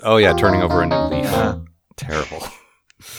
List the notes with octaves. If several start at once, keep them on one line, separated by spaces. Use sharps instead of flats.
G#4
E2 F4 G4
E4
E2 D#4 F4
C#3 D#4 F4
E2 C#4 D#4
C#3 C4 D4
E2 A#3 C4